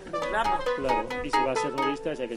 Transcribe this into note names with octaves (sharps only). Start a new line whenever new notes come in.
D5
B3 C#5
D#4 G#4
C5
B3 B4
D#4 G#4
B3
D#4 G#4
B3 A4
D#4 G#4